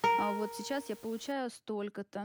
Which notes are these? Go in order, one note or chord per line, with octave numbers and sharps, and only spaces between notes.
A#4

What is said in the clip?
А вот сейчас я получаю столько-то.